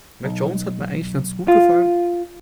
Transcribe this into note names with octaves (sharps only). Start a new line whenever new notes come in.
B1
F4